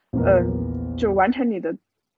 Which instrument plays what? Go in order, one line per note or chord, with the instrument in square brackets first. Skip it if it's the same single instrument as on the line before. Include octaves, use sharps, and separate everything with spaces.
[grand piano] A#1 E2 A#4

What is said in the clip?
嗯，就是完成你的